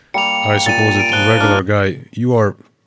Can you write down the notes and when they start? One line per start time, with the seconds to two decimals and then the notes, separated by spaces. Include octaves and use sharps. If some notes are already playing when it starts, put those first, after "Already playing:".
0.14 G3 A#3 C#7 F7
0.66 A#2 A6 D#7
0.96 A#5 D7 D#7
1.12 F3 F#6 G7
1.40 D4 D#4 F6